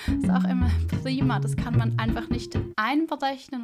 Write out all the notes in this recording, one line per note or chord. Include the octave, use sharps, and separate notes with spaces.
C#4
F#3
E2
D#3
C#3
D#3
A#2
E4
F4
F4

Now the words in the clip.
Ist auch immer prima. Das kann man einfach nicht einberechnen